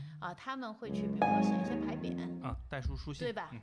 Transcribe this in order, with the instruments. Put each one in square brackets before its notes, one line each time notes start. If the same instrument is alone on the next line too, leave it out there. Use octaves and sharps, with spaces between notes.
[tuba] C#2 [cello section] F#2
[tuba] G#1 [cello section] F#3 G#3 C#5 [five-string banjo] G#5
[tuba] D#2 [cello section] D#3
[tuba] F2